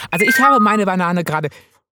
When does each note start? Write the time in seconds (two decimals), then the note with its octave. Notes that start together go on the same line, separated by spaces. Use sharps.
0.12 D#7
0.20 C7
0.28 G6
0.35 A#6
0.43 D#6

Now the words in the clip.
Also ich habe meine Banane gerade